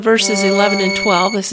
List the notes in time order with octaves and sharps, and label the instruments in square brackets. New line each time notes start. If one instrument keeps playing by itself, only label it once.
[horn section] G3 [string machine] C#7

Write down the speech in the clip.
verses 11 and 12, this